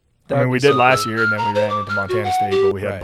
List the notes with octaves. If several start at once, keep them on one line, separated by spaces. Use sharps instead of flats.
D#6
E6
F6
A#5
C5
D6
F6
F#4
F#5
G4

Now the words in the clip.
I that'd mean, we did so last cool. year, and then we ran into Montana State, but we hadn't Right.